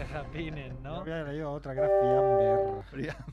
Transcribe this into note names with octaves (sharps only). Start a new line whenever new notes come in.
G4 D5